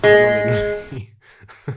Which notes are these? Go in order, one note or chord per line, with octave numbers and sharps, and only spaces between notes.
G#3